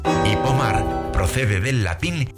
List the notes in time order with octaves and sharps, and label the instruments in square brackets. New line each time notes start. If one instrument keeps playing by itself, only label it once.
[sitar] E2 D#4 C#5 [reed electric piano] B3 G4 B4 [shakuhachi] G5